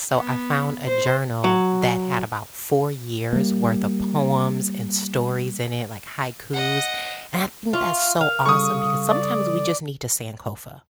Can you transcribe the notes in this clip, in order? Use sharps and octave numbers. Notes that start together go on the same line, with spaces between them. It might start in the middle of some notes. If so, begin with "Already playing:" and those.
B3
C5
F#3
G3 A#3
D#5 F#5
F4 E5 C6 C#6
A#4 F5
C#3 G3 A4 C#6 D#6
D5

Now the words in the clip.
So I found a journal that had about four years worth of poems and stories in it, like haikus. And I think that's so awesome because sometimes we just need to Sankofa.